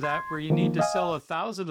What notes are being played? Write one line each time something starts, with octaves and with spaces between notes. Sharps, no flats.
C6 G#6
D#3 F3 A#3
D#5 F5 G#5 D#6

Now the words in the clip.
that where you need to sell a thousand